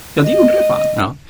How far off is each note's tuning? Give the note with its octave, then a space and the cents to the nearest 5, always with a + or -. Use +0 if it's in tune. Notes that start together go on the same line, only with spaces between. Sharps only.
D#5 -15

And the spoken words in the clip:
Ja, det gjorde du fan. Ja.